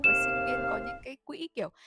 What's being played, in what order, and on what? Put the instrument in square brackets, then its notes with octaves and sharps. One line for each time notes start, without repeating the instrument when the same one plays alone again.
[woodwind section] D#2 C3 F5 [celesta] E7